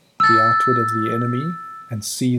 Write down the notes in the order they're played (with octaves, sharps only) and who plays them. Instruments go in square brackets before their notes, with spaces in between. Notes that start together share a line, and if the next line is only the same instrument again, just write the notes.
[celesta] E6 A6